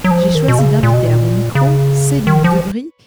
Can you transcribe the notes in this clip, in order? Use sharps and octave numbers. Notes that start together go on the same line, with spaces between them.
F#3
F3
D#3
B2
C#3
A#2
B2
A#2
C#3
D#3
F3